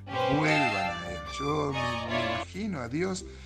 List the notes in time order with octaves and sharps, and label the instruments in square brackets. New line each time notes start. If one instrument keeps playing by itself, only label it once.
[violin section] C#4 G4 B4 C5
D#5 F5 G5 A5 E6 C7
D5
D6
D5 D#5 G#5 A#5 C#6
D4 E4 F4 C#5 D5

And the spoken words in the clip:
vuelvan a Él. Yo me, imagino a Dios